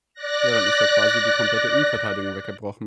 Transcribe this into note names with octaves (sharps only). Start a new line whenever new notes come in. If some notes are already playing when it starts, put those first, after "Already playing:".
D5 F#6 A#6